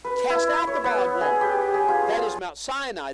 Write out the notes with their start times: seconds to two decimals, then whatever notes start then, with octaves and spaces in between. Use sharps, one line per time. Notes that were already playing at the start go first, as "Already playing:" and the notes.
0.04 B4
0.30 E4
0.67 C#5
0.84 B3
1.21 G#4
1.41 G4
1.74 G#4
1.88 F4
2.07 A5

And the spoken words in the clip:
Cast out the bondwoman. That is Mount Sinai.